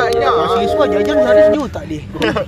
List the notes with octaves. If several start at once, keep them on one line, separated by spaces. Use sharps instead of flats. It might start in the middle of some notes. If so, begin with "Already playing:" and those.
Already playing: G4 A#4 F5
D4 G#4 D#5